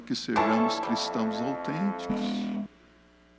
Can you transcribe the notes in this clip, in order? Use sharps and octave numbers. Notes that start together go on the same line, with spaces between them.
D3 E3 F3 C#4 E4 A4 A5 C#6
F2 G3
G#3 B3